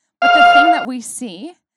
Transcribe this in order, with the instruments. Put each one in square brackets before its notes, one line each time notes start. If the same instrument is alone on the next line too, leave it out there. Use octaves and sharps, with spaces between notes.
[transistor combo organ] F5